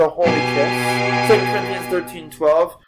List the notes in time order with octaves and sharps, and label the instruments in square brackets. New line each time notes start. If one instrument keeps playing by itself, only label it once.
[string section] B2 G4 G#5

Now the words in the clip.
a holy kiss. 2 Corinthians 13:12,